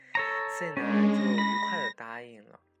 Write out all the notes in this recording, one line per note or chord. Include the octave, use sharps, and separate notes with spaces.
A4 C#5 A#5
G#3 C#4 D4
A#6
B5